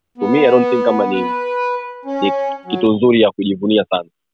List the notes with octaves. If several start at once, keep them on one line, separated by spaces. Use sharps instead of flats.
B3
B4
C#4
F#3